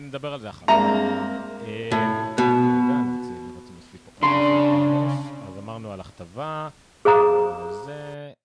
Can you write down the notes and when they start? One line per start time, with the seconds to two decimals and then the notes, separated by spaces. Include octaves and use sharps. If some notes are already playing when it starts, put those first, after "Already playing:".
0.68 G2 G#3 A#3 C4 E5 A5 A#5
1.92 A2
2.38 B2
4.23 C#3 D4 C6
7.05 G#4 C5 F5 A#5 D#6